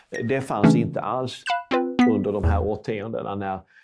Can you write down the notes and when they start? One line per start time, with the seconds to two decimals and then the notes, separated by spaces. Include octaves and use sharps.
0.14 A#6
0.63 C#3 E3 A3 C#4 D4
1.46 F5 B5 F#6 E7
1.71 C4 F4 B4
1.99 B3 B6
2.43 E2